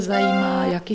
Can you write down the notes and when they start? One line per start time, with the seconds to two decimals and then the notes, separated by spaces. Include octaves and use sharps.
0.12 C4 F5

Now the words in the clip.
zajímá, jaký